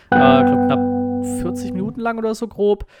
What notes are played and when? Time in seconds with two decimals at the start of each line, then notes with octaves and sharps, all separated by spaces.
0.12 G2 B3 B4 F#5 G5 F#6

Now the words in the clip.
Äh, ich glaube, knapp 40 Minuten lang oder so grob.